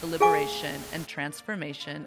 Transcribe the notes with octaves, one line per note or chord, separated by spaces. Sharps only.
G#4 A4 F5 G#5 D6